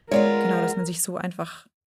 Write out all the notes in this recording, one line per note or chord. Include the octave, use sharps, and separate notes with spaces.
G#3 B3 F4 A#4 C#5 D5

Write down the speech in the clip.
Genau, dass man sich so einfach